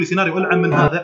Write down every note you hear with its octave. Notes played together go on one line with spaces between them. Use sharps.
F#4 A4 F#5
D3 C4 D5 D#7